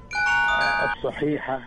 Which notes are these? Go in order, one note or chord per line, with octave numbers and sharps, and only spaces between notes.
G#5 F#6 D7
A#5 C#6 F#6 C#7 F7
D#6
G#5 G6 G#6 D7
G6